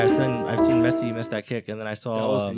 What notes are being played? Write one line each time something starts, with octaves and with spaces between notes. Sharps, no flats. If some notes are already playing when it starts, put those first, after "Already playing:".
Already playing: G4
D#4
E4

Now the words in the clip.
I've seen I've seen Messi miss that kick, and then I saw That was um,